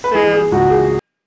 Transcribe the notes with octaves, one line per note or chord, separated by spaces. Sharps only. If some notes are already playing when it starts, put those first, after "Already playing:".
B4
E3 G#4
G#4
C#2 F#4
G#4